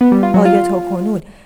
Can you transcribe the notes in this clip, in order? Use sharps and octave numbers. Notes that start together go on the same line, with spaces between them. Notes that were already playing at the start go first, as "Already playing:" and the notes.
B3
G3
F4
F#3
F4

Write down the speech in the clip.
آیا تا کنون